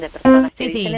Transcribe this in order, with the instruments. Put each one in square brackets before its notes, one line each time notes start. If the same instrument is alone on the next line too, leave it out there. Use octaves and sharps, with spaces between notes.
[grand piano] C4